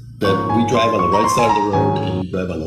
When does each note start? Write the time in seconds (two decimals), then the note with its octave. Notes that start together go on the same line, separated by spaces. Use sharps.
0.25 G#2 F3 A#3 C#4 C#6
0.49 G#5
0.74 C6
0.99 C#6
1.13 A#5
1.24 C6
1.39 G#5
1.49 A#5
1.73 G#2 D#3 F#3 C#4 G#5